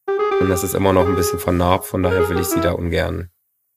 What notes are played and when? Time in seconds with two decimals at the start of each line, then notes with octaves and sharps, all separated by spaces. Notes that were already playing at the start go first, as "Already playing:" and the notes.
0.08 G4
0.19 G#4
0.31 G4
1.00 G4
1.05 G#4
2.03 G#4
2.11 A#4
2.19 G#4
2.36 G4
2.51 E4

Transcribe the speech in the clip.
Und das ist immer noch ein bisschen vernarbt, von daher will ich sie da ungern